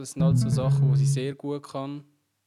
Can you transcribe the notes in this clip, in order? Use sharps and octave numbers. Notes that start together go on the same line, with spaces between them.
E3
B2
A3
D3
C#3